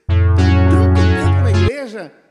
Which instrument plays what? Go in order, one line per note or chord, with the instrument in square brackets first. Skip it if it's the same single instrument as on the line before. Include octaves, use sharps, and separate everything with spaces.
[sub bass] F2 [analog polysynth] A2
[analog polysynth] F#3 C#4 F#4
A2
F#3 C#4 F#4
[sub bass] F#2 [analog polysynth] C#3
[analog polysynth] A3 F4 G#4